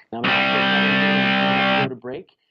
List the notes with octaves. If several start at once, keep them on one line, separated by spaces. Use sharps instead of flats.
C2 G3